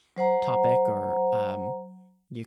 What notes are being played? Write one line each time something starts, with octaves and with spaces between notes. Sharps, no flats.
F#3 C5 F#5 A#5